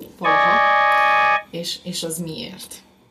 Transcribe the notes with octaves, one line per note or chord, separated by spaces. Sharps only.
D5 D#5 G#5 C#6